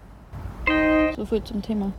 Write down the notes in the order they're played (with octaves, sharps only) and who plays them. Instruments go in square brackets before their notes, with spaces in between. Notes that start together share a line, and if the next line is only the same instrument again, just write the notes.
[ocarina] D#4 [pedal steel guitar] C5 G5 [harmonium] D#5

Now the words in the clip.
So viel zum Thema.